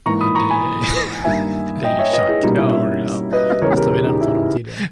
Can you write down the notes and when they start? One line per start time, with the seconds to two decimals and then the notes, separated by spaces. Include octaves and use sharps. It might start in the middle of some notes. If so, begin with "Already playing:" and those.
0.06 G#2 E3 A#3 A#5 C#6
0.21 B5 D#6
0.35 A#5 C#6
0.50 G#5 B5
1.24 G2 D#3 A#3 E5 G#5
1.84 D#5 G5
1.99 C#5 E5
2.13 B4 D#5
2.28 E4 G#4
2.43 B2 G3 A#3 C#4 D#4 G4
2.57 E4
2.73 E4
3.33 B4 D#5
3.62 E2 C#3 G#3 A#4 C#5
3.76 G4 A#4
3.92 G4 A#4
4.06 D#4 G4
4.21 E4
4.36 E4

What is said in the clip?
Ja, det, det är ju Chuck Ja, Norris. ja. Visst har vi nämnt honom tidigare?